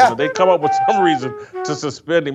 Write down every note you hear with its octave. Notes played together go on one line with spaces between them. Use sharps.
A#5
C5
A4
G5
G#4
F#4